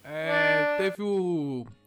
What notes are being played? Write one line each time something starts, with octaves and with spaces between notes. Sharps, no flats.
D4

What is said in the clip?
É, teve o